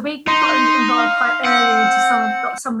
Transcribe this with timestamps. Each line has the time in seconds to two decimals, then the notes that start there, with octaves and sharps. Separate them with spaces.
0.28 D#4 C6
0.98 F5
1.46 C4 F#5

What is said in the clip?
we, we got involved quite early into some of some